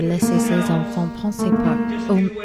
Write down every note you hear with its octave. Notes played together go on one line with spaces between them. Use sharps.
A#3
A3
A#3